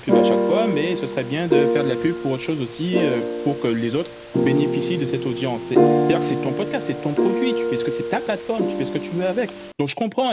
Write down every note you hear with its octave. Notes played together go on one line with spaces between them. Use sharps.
G3 A#3 F4
A#3 F4 A#4
A#3 D4 F4 C5
C3 F3 A#3
D3 A#3 F4 A#4
A#3 F4 A#4
G3 D4 F4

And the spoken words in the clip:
pub à chaque fois, mais ce serait bien de faire de la pub pour autre chose aussi, euh, pour que les autres bénéficient de cette audience. C'est- C'est-à-dire que c'est ton podcast, c'est ton produit, tu fais ce que c'est ta plateforme, tu fais ce que tu veux avec. Donc je comprends.